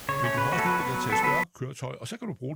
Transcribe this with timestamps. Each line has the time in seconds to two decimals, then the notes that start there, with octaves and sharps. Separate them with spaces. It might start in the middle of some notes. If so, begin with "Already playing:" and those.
0.09 C#3 C#5
0.23 A3 C#4 C#5
0.37 C#3 B4
0.52 C#4 F#4
0.55 A3 A4
0.66 F#3 B4
0.80 B3
0.94 F#3
1.10 B3 A4
1.23 F#3 B4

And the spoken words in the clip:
men du har også nogen, der kan tage større køretøj, og så kan du bruge